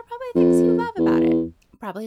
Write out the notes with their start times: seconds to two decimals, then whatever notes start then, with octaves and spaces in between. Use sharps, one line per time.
0.35 F2
0.99 E2